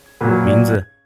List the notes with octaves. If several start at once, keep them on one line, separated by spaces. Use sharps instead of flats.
A#2 F#3 B4
D5